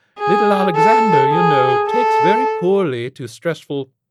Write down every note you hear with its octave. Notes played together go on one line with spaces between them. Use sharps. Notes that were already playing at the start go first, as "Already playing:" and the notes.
G#4
A4
G#4
A4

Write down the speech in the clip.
Little Alexander, you know, takes very poorly to stressful.